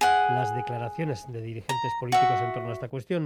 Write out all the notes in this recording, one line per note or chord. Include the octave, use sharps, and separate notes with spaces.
G#4 F#5
A#5
F#4 E5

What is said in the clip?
las declaraciones de dirigentes políticos en torno a esta cuestión.